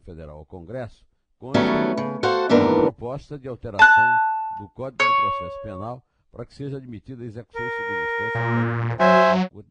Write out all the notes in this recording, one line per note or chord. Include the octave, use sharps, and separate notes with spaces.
D#3 F#3 G3 A3 B3 C#4
C#3
F#4 A4 C5 F5 F#5
D#2 G#2 E3 B3 D4 A#4
A5 F#6
C#5
A#4
A#2
F#3 C5 E5 G#5